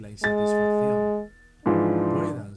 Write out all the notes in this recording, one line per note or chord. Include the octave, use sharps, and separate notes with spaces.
G#3 A6
G#2 E3 F3 D4